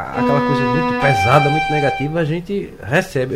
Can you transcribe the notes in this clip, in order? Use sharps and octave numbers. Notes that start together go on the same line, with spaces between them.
B3
G5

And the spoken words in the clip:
aquela coisa muito pesada, muito negativa, a gente recebe.